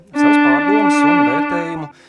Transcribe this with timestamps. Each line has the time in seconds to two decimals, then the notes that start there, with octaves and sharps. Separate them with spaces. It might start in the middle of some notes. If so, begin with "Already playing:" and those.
0.17 D4
0.65 D4